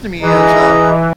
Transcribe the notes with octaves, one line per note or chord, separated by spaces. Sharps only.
E3 G#4 D#5 A#5